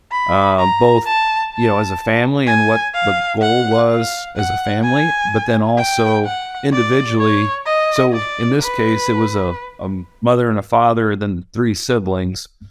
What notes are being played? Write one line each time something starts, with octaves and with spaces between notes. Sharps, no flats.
B5
A#5
A5
A5
G#5
F5
F#5
F5
F#5
G#5
G5
F#5
D5
C#5
D#5
D5
B4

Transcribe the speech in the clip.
uh, both you know, as a family and what the goal was as a family, but then also individually. So in this case, it was a, a mother and a father, and then three siblings.